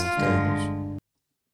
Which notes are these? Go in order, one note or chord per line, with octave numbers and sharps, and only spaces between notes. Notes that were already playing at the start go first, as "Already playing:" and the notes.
Already playing: F4
G2 D3 G#3